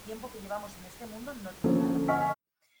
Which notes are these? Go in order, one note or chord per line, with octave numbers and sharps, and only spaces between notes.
D3 F3 A#3 C#4 A4
D#5 F#5 G#5 C#6 F6 B6